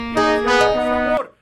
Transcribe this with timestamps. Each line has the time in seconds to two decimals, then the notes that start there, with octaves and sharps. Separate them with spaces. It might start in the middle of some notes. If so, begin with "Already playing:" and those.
Already playing: A#3
0.16 D#4 G#4
0.46 B3
0.61 D#4
0.75 B3